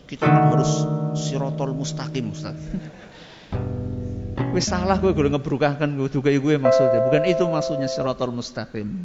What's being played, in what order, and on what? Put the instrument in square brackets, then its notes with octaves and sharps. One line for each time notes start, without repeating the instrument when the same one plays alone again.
[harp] D3 D#3 A3 D#4 F#4 A4
[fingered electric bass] E1 G2 B2
A1 B2 C#4
A1 E2 G#3
[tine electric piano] C5 E5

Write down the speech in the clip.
kita kan harus sirotol mustaqim, Ustaz. Kue salah kue gue ngebrukakan gue juga gue maksudnya. Bukan itu maksudnya siratal mustaqim.